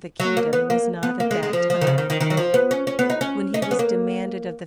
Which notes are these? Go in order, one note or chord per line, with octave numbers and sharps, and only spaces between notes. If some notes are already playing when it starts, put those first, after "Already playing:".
F#3
A#3
B3
A#3
B3
A#3
G#3
G#3
F3
F3
D#3
C#3
D#3
D#3
D#3
F#3
F3
B3
C#4
C#4
B3
D#4
C#4
D#4
C#4
B3
A#3